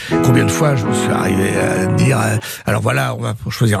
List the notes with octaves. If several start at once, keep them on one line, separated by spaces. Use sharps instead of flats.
E3 B3 E4 G#4
A2 G#3 B3 F#4
G#2 F#3 C#4 F#4